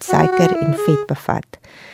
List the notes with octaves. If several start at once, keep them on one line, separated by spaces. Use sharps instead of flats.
F#4
F#4
E4
G#4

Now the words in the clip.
suiker en vet bevat